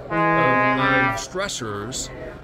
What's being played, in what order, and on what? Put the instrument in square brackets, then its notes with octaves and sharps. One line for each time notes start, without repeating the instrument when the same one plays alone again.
[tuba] E3 [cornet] G#3
[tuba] C3
[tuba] C#3 [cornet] G3